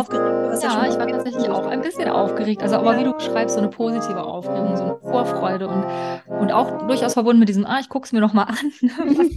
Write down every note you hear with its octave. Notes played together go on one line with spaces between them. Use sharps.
A#2 G#3 C4 G#4
G#4
A#2 G#3 C4 G4
F4
C5
C5
D#3 G#3 C4 C5
A#4
A#4
C5
A#2 G#3 C4 C#5
C5
G#4
G4
C3 D#3 G3 C4 G4
D#4
C#4
D#4
A#2 G3 C4
D#3 A#3 F4
G#4
C#3 G3 C4
C5
A#4
C#3 F3 G#3
G4
G#4
G4
G#4
C3 F3 C4 G4
C3 F3 G#3
F4
D#4
C3 D#3 G#3